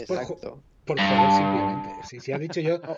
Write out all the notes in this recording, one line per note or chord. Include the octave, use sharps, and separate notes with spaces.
G2
A5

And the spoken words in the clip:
Exacto por joder simplemente. Si, si ha dicho yo